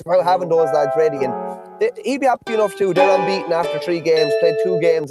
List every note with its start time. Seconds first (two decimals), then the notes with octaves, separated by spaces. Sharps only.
0.18 C#3
0.57 C5 E5 G5
1.16 F#3 A3 G#4
2.47 G4
2.96 D4 G4 B4 C5 G#5
3.63 A4 D5
4.17 A4 E5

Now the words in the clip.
about having those lads ready, and they, he'd be happy enough too. They're unbeaten after three games, played two games